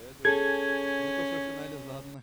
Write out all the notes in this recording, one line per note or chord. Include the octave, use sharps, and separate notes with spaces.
C#4 G#4 A4 G#6